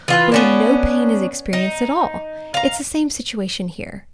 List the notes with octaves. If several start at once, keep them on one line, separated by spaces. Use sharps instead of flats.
E3 F4 B4
B3 C#4 D4
D#4
F5 A#5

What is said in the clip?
where no pain is experienced at all. It's the same situation here.